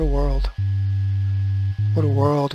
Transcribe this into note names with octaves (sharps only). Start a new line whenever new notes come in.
F#1
G2
G#2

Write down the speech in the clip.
a world. What a world